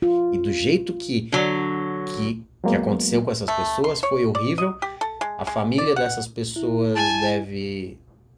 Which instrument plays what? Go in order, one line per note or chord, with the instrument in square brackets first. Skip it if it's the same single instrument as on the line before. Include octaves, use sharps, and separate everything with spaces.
[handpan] F4
[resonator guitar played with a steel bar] D3 F#3
[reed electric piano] F#3 G#3 A#3 B3
[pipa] A3
C6
C#5
D5
D#5
G4
A4
G#3
G#3
D5
F#5
[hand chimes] E4
[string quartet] G#5 [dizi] A5